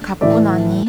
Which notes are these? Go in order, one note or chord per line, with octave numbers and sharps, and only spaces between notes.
A2 E3 A3 D5 E5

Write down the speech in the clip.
갚고 나니